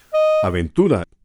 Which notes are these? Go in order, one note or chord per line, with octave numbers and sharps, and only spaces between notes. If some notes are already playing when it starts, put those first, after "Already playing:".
D#5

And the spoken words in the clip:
aventura